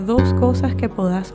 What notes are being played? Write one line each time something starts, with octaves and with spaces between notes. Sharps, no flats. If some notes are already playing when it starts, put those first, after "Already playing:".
F#2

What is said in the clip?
dos cosas que podás